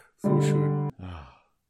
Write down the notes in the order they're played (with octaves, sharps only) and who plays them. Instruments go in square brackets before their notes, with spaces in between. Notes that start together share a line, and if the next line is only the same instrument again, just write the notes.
[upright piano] D3 G3